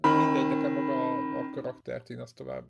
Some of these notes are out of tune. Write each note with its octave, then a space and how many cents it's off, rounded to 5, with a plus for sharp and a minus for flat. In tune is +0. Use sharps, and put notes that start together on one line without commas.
D#3 -5 C4 +45 B5 +0